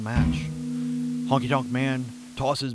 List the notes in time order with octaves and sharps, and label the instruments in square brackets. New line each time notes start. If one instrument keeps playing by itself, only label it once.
[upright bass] D#3 B3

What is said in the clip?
match. Honky Tonk Man tosses